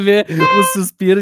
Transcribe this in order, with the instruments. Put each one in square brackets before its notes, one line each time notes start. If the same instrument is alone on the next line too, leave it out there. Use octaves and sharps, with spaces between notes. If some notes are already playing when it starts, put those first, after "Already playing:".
[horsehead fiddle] C5